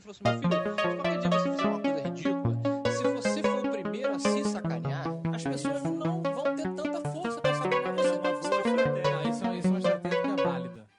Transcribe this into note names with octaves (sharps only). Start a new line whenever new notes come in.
A#2 D#5 F5
F3
C#5 D#5
G#3
C#5 D#5
F3
F3 D5 E5
F3
C#5 D#5
C#4
D5 E5
G#3
C#4
F3
C#4
A#2
C#4
A#2 B4 C#5
C#4 B4
G#3 C5
G#3 B4 C#5
C#4
G#3
C#4
G#3 C5 D5
G#3
E3
C#3
E3
E3
C#3
C#4
E3
E3
C#4
C#4
F#3
D4
D3
A#3
D3 C5 D5
F#3
B4 C#5
F#3
C5
D4
D4 C5
D4
C5
A#3 B4
C5
D3
D3 B4 C#5
A#3
A#3
F#3
F3 C5 D5
F3
B4 C#5
C#4
B4 C#5
F3